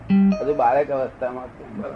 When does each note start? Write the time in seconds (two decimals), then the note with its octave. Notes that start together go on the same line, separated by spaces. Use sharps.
0.10 G3
0.32 D#5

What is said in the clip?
હજુ બાળક અવસ્થામાં